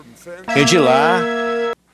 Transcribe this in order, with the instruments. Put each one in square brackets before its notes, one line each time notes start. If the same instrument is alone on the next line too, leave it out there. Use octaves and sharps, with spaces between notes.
[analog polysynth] A#3 E5 G#6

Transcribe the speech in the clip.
E de lá,